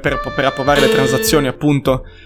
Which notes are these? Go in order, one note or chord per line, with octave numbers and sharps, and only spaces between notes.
D5
A3 A#4 A5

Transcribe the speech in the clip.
per, per, approvare le transazioni, appunto,